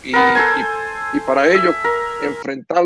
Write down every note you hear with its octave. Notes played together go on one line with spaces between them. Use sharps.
B3 A#4
A4 C5 G#5
E5
A#4